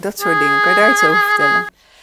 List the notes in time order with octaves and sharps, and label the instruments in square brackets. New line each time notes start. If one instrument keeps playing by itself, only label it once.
[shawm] G#4
G#4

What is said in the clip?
dat soort dingen. Kan je daar iets over vertellen?